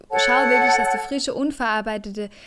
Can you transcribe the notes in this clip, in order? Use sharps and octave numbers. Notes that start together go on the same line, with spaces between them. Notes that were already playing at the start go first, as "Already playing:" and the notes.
A4 C#5 F#5 A5